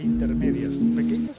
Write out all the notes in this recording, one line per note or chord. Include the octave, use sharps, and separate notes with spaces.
D#2
C#3 F3
D#2